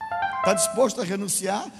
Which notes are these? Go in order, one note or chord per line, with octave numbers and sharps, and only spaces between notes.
A5
F5
G5
C6
E5